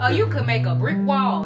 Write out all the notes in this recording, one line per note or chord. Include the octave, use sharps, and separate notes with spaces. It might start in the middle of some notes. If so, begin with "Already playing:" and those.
Already playing: G#2
B2
G3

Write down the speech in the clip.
Uh, you could make a brick wall.